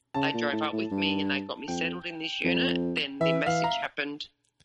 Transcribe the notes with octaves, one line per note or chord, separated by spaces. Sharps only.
C#3 A5
A#2
A2
A2
G2
F2 G5
F2
E3 E5
E3 F5
A#5